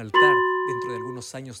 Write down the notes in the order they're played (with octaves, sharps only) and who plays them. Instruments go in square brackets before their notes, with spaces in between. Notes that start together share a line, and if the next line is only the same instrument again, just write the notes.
[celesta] F#4 B5 C6 A6 F#7